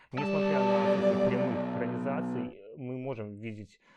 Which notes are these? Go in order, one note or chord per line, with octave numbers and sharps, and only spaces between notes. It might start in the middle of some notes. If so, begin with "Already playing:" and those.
B1 G3 D5 A5